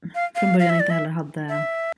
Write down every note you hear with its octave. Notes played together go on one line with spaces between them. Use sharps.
F5
F5
F5
E5
D5
E5
E5